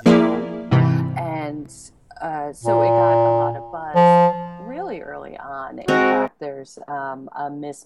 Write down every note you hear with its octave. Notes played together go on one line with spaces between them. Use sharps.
F3 A#3 E4 G#4 A#4 D5
G#2 C3 E3
A#2
F3
G#3 C4 F#4 A#4